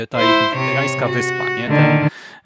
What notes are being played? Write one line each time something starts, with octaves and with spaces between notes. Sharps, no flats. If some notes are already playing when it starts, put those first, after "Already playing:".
E4 C5
C3 C#5
F#4
D3 D#3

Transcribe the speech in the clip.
ta ich rajska wyspa, nie? Ten